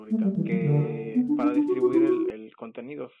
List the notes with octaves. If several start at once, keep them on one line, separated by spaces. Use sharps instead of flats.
A3
G3
E3
F#3
D3
B3
D4
D4
D4
F#4
F#4
E4
F#4